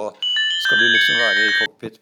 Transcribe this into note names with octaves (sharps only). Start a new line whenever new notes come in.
F#7
A6
G7
G6
G#6
C#7
G7
A#6
A#6
G6